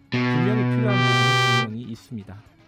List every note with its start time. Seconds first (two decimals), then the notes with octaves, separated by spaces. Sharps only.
0.14 B2
0.90 G4